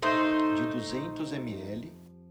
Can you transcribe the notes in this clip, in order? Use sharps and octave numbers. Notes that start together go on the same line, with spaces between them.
A3 D#4 C5